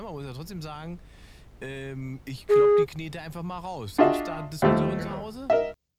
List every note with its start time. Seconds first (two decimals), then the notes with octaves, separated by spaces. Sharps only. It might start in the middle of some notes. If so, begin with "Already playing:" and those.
2.49 G#4
3.98 D4 F4 F#4 G#4 D#5 E5
4.62 D#2 F3 G3 A3
5.50 A#4 D#5 E5